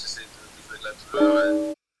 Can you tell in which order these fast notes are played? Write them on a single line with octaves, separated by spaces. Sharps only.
G#4 D5 D#4